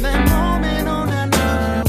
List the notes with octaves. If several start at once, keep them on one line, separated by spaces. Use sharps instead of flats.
G2 D3 G3 B3 D4
A#2 F3 A3 C4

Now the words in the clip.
that moment on, I knew you